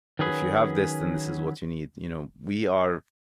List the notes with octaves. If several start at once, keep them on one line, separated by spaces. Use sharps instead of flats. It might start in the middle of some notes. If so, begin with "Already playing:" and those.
D#3 F#3 C#4 G#4 B4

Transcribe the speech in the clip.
if you have this, then this is what you need. You know, we are,